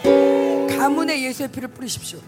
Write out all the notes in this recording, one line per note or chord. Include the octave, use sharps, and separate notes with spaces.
C#4 G4 A#4 B4